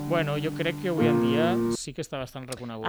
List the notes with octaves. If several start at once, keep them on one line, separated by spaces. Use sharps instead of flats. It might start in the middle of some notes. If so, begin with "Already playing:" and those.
Already playing: D3 G3
A#2 F3 A#3 F4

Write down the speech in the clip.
Bueno, jo crec que avui en dia sí que està bastant reconegut.